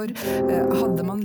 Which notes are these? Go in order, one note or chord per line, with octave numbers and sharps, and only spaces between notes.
E2 B2 G#3 C4 G4